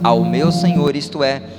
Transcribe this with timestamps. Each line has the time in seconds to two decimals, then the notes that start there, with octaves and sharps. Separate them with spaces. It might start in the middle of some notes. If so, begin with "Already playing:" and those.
Already playing: F3
0.48 F3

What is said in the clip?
ao meu Senhor, isto é,